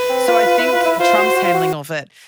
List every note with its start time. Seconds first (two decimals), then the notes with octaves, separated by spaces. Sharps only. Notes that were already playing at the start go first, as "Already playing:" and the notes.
Already playing: B4
0.09 C4
0.28 F4
0.45 F4
0.59 E4
0.72 F4
0.86 E4
1.00 F4 C5
1.18 F#4
1.36 F#4
1.45 F4
1.54 F#4